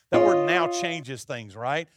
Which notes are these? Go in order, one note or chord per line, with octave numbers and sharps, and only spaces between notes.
F4 C#5 D#5